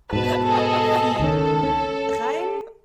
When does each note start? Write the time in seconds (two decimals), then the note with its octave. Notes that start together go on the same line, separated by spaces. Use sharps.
0.13 G#2 B2 B4 A5
0.46 G#4 A4 D#5
1.20 C#2 D#3 C#4 A4
1.63 C#4